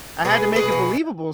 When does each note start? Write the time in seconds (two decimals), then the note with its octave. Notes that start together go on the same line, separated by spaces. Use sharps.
0.25 B2 G#4 B4
0.56 G#4 B4
0.72 B2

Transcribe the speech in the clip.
I had to make it believable.